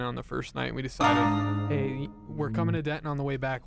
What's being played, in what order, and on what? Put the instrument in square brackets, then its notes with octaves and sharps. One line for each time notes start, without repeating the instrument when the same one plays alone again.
[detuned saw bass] G#2 [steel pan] D4 D5 F5 [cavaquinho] A#5 D#6
[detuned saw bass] A2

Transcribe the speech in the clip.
on the first night, we decided, hey, we're coming to Denton on the way back.